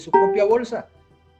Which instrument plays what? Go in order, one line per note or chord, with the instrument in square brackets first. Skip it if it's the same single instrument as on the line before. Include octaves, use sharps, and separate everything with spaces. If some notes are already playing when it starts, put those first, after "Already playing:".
[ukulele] G4 [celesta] A#5